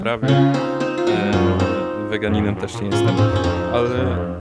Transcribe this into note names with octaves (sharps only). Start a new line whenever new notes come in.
C3
C#3 C#4 F4
C4 D#4
C4 D#4
F4
D#4 F#4
F#2 C#4 F4
C4 D#4
F#2
F2
F#2
A#2
G#2 C#4 F4
A#2
C#4
G#2 C4 D#4
F#2
C#4
F2 C4 D#4
F#2
F2